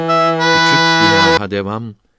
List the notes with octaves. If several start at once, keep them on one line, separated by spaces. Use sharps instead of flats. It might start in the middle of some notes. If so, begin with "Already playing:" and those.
Already playing: E3
E5
B4